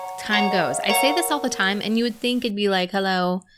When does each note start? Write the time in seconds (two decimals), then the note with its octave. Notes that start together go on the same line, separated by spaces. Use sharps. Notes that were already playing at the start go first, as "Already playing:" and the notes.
Already playing: C#5 F#5 A#5 C#6
0.31 G#4 C#5 F#5 A#5 C#6
0.50 D#5
0.71 F5
0.89 A#4 C#5 F#5 A#5 C#6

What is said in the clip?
time goes. I say this all the time, and you would think it'd be like, hello,